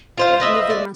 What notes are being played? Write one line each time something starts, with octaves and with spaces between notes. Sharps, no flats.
F4 C5 F5
B4 D#5 E5
D5